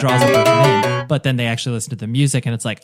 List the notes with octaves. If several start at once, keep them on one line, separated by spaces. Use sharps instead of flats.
B2 B3
C#4
G3
E4
C#3 E4
G3 D4
B2 C#4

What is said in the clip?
draws a person in but then they actually listen to the music and it's like